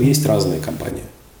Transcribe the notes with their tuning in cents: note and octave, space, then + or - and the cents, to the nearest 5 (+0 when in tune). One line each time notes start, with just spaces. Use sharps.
D3 +45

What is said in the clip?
Есть разные компании.